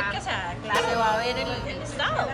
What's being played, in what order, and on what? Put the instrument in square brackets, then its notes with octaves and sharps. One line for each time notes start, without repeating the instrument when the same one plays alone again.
[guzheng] A#4 A#5 [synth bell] B4 E5 D#6